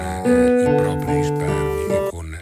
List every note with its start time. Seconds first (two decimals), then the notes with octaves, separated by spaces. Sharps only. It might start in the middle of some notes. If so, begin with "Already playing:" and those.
Already playing: F#2
0.25 B3
0.66 D3
1.08 D3
1.48 G3
1.90 G3